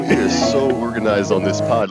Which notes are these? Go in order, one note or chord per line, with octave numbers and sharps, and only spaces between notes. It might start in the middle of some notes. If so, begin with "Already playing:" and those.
Already playing: C#3 E3 F#5
E2
C#3 E3
A#2 C#5 E5
A#2
G#2
D#3
G#2
D#3